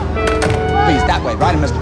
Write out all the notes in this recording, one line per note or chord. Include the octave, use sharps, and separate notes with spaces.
A4 E5
F#5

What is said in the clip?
Please, that way, right in Mr.